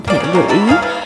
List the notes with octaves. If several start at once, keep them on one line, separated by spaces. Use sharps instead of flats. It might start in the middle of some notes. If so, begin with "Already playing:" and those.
A#3 G#4 D5
C#3 C#4
D#3 A#3 C#4
E4 F#4 A5 B5
A#3 G#4 C#5 F5
E4 B4